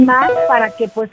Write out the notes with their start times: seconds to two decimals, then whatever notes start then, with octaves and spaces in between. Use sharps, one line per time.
0.22 F#5
0.29 B4
0.36 E5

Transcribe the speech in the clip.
más para que pues